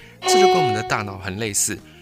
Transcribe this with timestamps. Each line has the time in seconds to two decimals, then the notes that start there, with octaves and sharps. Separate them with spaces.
0.23 F#4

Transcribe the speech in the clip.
这就跟我们的大脑很类似。